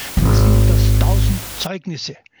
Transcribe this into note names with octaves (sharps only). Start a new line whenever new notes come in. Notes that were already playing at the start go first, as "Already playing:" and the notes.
D1 G#1